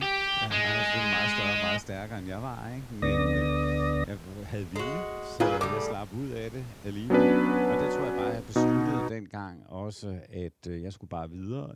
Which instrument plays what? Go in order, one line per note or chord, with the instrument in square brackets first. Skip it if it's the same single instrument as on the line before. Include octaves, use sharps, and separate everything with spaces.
[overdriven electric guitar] G4
G#3
[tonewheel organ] D2 D3 B3 D5 D#6 A#6
[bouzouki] G#3 F#4
[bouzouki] A#2 [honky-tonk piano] F4 G#4 B4
[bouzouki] A2 C#3 G3 [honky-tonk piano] D6
[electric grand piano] F#3 B3 C#4 D4 B4
B2 D#4